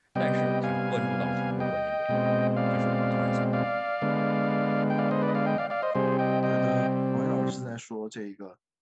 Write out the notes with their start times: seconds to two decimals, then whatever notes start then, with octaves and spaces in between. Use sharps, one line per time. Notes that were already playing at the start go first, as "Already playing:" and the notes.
0.15 C3 G3 B3 D#5 G5
0.64 F5 G#5
1.60 D#5 G5
2.09 B2 G#3 C4
2.57 D5 F5
3.53 D5 F5
4.02 D3 G#3 B3
4.90 G5
4.98 D5 F5
5.11 C5 D#5
5.22 B4 D5
5.28 D#5
5.34 D5 F5
5.46 D#5 G5
5.58 D5 F5
5.70 D5 F5
5.82 C5 D#5
5.95 C3 G3 C4 G#4 C5
6.19 D#5 G5
6.43 D#5 G5